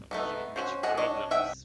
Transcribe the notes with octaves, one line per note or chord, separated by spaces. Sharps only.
A3 B3 D#4
C#4 F#4 C5
G#4 A4 D#5 F#5
D4 C#5 D#5
D#5 E5 F#5 G5